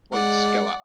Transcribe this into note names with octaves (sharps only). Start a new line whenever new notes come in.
G#3 D5 F#5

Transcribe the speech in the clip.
points go up.